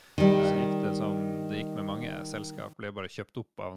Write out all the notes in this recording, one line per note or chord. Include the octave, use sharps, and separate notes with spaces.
D#3 G3